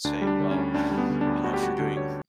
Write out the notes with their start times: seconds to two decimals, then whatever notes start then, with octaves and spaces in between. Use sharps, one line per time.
0.04 D2 D4
0.22 G3
0.27 D4
0.40 D3
0.51 C#4
0.57 D2
0.74 D2 D4
0.91 G3
0.98 B3
1.10 D3
1.21 D4
1.27 D2
1.44 D2 F#4
1.54 G4
1.63 G3 F#4
1.79 D3 F#4
1.97 C#5